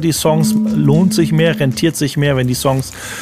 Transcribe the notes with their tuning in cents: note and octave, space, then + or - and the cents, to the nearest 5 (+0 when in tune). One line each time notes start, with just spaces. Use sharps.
A3 -35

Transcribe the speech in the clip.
die Songs, lohnt sich mehr, rentiert sich mehr, wenn die Songs